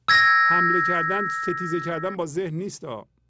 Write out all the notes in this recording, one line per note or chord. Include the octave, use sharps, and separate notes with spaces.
E6 G#6 A#6